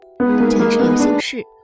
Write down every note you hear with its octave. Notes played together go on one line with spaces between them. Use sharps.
G#3 B3 D#4 G#4 B4
A#3
A#3
B3
D4